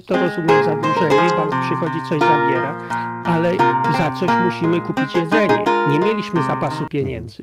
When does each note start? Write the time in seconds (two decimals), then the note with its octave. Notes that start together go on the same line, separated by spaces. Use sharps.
0.14 G#3 C4
0.48 A#2 G#4 C5
0.83 G#3 C5
0.96 A#4
1.10 G#4 C5
1.18 F3
1.52 C3
1.86 C3
2.21 A#2 F4 A#4
2.55 F3
2.90 A#2
3.25 A#2
3.59 C3 F4 A#4
3.84 A#3
3.94 C3 C4
4.28 A#2 A#3
4.64 G#3
4.97 G#3 C4
5.14 G#4 C5
5.31 G#3 D#4 G#4
5.49 D#4 G#4
5.66 G#3 F4 A#4
6.01 G#3
6.36 C3
6.71 D#3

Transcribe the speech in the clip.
To rozumiem zadłużenie, bank przychodzi, coś zabiera, ale za coś musimy kupić jedzenie. Nie mieliśmy zapasu pieniędzy.